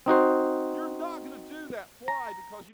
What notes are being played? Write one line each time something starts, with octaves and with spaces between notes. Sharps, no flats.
C4 D#4 F#4 C5
A#5